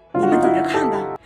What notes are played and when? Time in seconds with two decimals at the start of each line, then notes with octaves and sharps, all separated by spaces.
0.14 G2 D3 F#3 F4
0.23 F#4
0.32 D#4 F4
0.44 E4 F#4
0.74 G4 A4